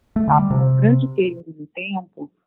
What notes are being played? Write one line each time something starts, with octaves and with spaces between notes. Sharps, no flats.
A3
D3
G3
C3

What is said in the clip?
Tá? Por um grande período de tempo,